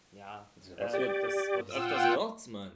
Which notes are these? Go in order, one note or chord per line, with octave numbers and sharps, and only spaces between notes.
G4 D5
F4 F#5 G5 E6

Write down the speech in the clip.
Ja, Was äh, wird- das wird öfters mal, Nerds, Mann.